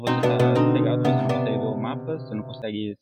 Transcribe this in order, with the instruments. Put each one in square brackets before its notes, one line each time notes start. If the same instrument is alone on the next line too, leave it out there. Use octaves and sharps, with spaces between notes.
[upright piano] B2 [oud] C4 D#4
[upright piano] B2 [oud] B3 D4
[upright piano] B2 [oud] B3 D4
[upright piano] D3 [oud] C4 D#4
[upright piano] C3 [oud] B3 D4
[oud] B3 D4